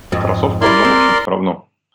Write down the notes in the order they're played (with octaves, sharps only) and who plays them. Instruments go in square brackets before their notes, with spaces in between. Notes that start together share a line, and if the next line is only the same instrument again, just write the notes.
[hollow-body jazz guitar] F2 G#2
[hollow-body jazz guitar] G3 E4 [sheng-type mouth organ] A#4 D5 C6
[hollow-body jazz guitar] C4